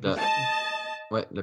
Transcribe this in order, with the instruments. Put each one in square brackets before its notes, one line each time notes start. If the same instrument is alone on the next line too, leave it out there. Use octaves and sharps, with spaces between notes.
[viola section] D#5 A5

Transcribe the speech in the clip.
Pure String? Ouais, la